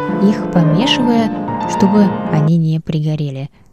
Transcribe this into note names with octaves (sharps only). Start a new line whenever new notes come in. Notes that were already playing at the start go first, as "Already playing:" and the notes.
Already playing: D3 B4
F3 A3
D3
F3 A3
D3 C5
D#5
D5
F3 A3
A#5
D3 A5
F3 A3
A#2
F3 G#3
A#2 A#5
F3 G#3 A5
A#5
A#2
F3 G#3
A#2
F3 G#3